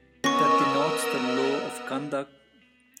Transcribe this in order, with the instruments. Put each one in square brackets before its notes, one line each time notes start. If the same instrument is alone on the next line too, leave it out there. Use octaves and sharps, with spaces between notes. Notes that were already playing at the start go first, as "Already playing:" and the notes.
[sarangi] B3 [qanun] C#4 [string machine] A#4 D#5 E6 [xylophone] C#6 A#6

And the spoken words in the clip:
that denotes the law of conduct